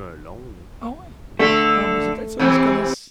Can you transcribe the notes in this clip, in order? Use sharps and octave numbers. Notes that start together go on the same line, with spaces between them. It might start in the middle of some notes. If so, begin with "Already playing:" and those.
D3 A3 A4
C3 E3 C4